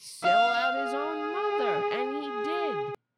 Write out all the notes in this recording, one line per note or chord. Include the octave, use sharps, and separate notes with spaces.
F5
G#4
G#4